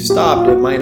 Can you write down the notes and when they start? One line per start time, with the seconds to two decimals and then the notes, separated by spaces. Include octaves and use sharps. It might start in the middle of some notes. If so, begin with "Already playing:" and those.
Already playing: A#2 F#3 A3
0.10 G4
0.23 F#4
0.35 F4
0.48 F#4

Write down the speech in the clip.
stopped, it might